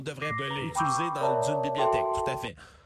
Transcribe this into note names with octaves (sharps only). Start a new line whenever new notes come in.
D6 A#6 C7
B4 A#5
G5 B5 C#6 D6 E6 G6
A#4 C#5 D5 E5 A5 A#5
F#4 A4 E5 G5 A5 C6